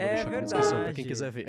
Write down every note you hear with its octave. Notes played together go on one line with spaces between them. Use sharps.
D#4
G#2
D#4 G#4